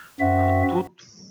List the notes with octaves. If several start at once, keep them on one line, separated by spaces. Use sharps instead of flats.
F#2 C4 F#4 E5